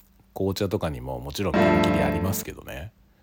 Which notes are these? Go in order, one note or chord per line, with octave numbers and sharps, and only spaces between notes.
G2 F3 A3 E5